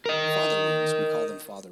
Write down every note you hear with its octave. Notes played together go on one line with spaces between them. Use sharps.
A#4 D#5